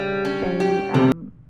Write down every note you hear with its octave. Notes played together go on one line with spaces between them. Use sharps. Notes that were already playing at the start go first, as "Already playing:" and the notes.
Already playing: C#3 G3
C#4
G4
C3 G3